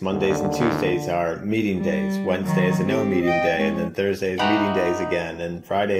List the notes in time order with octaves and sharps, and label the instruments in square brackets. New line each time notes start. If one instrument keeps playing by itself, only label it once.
[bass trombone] D#2 [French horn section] D3
[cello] G3
D#3 F#3
C4 G4
D#5 G5
G#3 C#4
[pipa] E3 F#5 [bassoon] D#4 [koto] F#4 G4 [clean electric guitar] E5 A#5 B5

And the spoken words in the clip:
Mondays and tuesdays are meeting days. Wednesday is a no meeting day and then thursday is meeting days again and friday